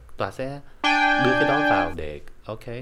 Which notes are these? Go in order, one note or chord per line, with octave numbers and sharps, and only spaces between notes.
D4 G5 G#5